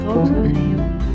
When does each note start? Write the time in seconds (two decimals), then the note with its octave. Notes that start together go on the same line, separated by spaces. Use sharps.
0.15 E3
0.23 C#4
0.30 D4
0.37 A3
0.44 D3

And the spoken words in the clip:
grotere geheel,